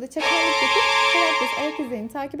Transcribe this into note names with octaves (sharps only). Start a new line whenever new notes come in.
A4 C#5 G#5 A#5 C6 D6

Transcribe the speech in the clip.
da çakallık yapıp Herakles ayak izlerini takip